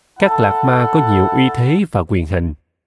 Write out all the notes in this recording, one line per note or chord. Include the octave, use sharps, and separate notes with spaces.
E4 A4 F#5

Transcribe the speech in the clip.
các lạc ma có nhiều uy thế và quyền hành.